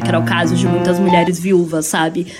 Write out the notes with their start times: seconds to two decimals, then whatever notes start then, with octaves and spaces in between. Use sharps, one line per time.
0.01 A#2
0.44 B2
0.66 F3
1.08 A5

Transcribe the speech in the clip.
Que era o caso de muitas mulheres viúvas, sabe?